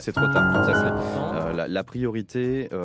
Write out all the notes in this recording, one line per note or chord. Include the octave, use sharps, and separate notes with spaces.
C#3 F6
F#2 F6
G#1 F6
G#3 F#6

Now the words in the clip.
C'est trop tard. tout à fait. important. Euh, la, priorité,